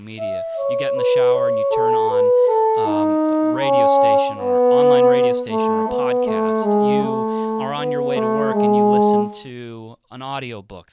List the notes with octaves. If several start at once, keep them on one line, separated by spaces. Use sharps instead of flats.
E5
C#5
B4
C#5
A4
B4
A4
D#4
C#4
B3
A3
B3
A3
G#3
A3
B3
A3
G#3